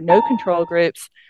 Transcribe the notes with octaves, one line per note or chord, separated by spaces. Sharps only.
A5 A#5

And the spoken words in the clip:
no control groups